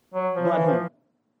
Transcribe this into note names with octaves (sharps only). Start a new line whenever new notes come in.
F#3
F3
E3
F3